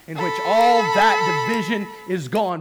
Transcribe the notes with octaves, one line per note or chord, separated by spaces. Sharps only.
A4 B5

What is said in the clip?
in which all that division is gone